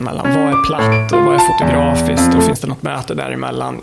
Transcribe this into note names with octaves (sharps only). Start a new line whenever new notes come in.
C#4
D6
A2
D7
F4
A5
E2
F2
A3